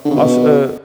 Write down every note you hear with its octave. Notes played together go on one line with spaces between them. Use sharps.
D3
C#3
B2